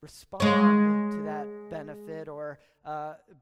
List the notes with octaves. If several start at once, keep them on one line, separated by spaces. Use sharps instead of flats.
G#3 C#5